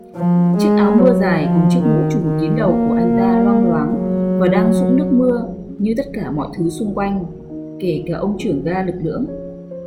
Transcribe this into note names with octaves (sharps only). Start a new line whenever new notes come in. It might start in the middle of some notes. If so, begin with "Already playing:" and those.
F3
G#3
F#3
F3
D#3
D#3
A#3
F#3